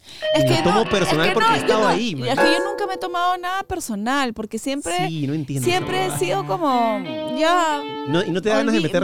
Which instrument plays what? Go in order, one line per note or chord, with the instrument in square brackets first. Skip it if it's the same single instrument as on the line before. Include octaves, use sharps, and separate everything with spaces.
[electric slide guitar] D#5
G#2 F3 F4 A#4 G5 A#5
E2 F#4 D5
F#3 C4 A4
[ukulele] F4 B4 C#5 A5
[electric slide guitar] D3
C4
D#4
A4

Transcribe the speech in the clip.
Es y que lo tomo no, personal es que porque no, he estado no- ahí, Es que yo nunca me he tomado nada personal, porque siempre, sí, no entiendo. esa siempre he sido como, ya, Y no, y no te da ganas de meter